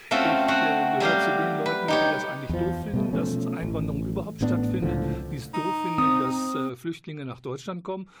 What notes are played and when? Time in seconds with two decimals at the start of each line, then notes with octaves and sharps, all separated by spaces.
0.11 A3 C4 C#4 F4 F#4 A4
0.48 C4 F#4 F#5
1.00 F#3 G3 G4 F5
1.66 B4
1.88 D#4 G4 C#5
2.49 E2 F3
2.93 B2 G3 A3
3.13 B2 F3 A3 C#4
3.63 A1
4.41 A1 A2 B3 D4
4.82 C#2 A2 D3 F3
5.54 D#4
5.98 C4 D#6